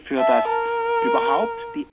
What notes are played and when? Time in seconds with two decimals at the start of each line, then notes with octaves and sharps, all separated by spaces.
0.15 E5 A5
0.48 A#4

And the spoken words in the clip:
für das überhaupt die